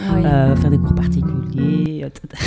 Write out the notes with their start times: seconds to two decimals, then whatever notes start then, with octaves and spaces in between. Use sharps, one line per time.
0.09 A1 G#2 E3
0.47 F2 C3 F3 A#3
0.83 D#2 C#3 F3
1.21 F#2 D#3 F#3
1.58 C3 F3 A#3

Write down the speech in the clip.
euh, faire des cours particuliers, etc.